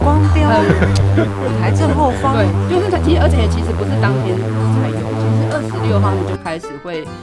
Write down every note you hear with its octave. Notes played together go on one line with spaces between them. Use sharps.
E2
G2
E2
G2
G2
E2
G2
A2
G2
A2
G2
E2
G2
A2
G2
G2
G2
E2
G2
A2
C3
A2
A2
G2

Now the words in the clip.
光雕舞台正后方，对，就是它其实而且其实不是当天才有的，其实是二十六号他们就开始会